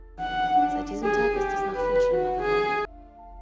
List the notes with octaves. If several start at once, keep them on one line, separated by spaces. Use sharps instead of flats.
F#5
D4
G#4
G4
B4
F#4
G#4